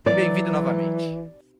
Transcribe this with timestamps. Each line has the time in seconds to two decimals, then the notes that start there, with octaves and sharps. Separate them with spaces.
0.06 E3 F#3 D5